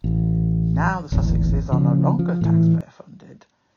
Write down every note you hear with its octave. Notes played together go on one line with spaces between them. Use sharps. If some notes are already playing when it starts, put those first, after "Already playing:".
A1
D1 G#1 E2
C#3 F3
F3
A2 E3